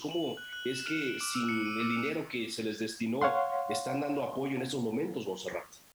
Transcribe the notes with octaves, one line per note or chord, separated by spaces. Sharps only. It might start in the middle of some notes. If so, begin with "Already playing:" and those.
F#7
F#6
F#6
E7
F6
D7
D6
E6
C#7
D#7
D6
F7
C#5 F5 F#5 C6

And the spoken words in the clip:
¿Cómo es que sin el dinero que se les destinó están dando apoyo en estos momentos, Monserrat?